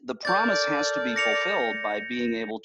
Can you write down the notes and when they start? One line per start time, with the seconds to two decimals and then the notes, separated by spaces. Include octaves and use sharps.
0.25 A4 A#4 D5 G6 A6
1.16 A#6 C#7 F7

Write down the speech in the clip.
the promise has to be fulfilled by being able